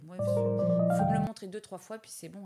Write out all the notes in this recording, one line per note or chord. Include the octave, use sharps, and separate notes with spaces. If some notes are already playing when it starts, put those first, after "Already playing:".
A2 G3 D5
C5
A#4
C5
A#2 F3 D5
D5
D#5
F5
F2 C3 D#3 G3 G5